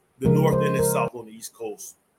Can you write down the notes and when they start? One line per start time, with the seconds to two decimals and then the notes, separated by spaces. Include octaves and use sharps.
0.25 C#3 F3 G#3 A#4
0.52 C5
0.79 A#4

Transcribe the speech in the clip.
the North and the South on the East Coast,